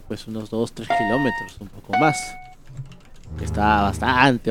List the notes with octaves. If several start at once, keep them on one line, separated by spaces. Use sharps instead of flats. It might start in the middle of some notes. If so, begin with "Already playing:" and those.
F5 A#5
F#5
D#2 G#2